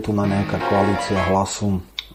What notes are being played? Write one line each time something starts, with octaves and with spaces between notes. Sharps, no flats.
G#2 D#3
C#4 F4 F#4 A#4 C5 F5 G5
B4 D5 F5 B5
E4 E5 G#5 C6 C#6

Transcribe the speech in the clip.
tu na nejaká koalícia hlasu e,